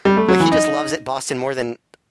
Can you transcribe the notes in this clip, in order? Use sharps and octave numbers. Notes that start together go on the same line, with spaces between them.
G3
A3
F#3
E3
D#4